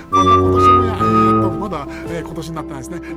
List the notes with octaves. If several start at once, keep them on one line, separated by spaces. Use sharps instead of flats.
F#2 D6
D#6
A2 D#6